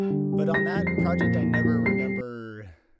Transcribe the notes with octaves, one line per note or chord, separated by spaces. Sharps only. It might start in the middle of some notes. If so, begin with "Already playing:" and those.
Already playing: G3
D3
G3
G3 A#6
F2
C7
F2
A#2 A#6
A#2
A#6
A#2
G3 C7